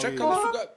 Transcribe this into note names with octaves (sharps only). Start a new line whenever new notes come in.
D#4
F#4
G#4
A#4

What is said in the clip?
čekali su ga,